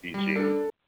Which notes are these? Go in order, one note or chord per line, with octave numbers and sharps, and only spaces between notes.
G3
D4 A4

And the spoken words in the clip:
I Ching,